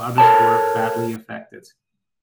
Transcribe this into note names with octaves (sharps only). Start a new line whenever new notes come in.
A4 A#4 C#5 A5